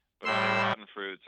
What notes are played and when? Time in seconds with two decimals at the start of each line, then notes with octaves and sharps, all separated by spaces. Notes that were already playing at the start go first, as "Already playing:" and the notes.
0.25 A2 G3 C6 E6